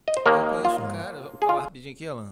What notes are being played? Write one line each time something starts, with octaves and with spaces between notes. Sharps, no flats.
D#5
C5
D#2 D#3 A#3 A#4
F4
G#4
F4